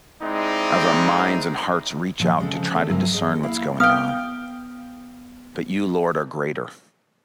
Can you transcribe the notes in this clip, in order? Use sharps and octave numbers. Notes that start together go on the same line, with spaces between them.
G#3 C4 D#4 E4 D5
A#2 F3
C#3 G#3 C4 A4
D3 A3 D4 A4
G2 F#3 C4 A#4 E5 G#5
G#4 D#5
A#3 E4 E5 F5
B3 F5 G5 D#6 F6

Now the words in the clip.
as our minds and hearts reach out to try to discern what's going on. But you, Lord, are greater.